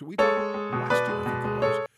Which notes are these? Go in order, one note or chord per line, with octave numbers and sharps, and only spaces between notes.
G#3 A4 C#5
G#3
G#3
B2
B2 B4 D5
G#3
B2
G#3
G#3 A4 C#5